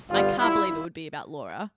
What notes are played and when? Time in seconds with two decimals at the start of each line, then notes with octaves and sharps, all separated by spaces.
0.10 G2 D3 G3 B3 F4
0.39 E4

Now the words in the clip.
is- I can't believe it would be about Laura.